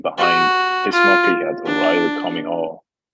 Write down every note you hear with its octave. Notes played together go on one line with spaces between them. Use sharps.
F#4
F4
D4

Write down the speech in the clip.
behind his marker. You had O'Riley coming all